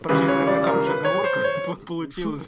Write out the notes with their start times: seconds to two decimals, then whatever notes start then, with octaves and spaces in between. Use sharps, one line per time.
0.09 C#2 C#3 E3 G3 B4
0.28 C#5
0.47 D5
0.67 A#4
0.86 B4
1.05 C#5
1.24 C5
1.44 C#5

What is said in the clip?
практически ну, такая хорошая оговорка получилась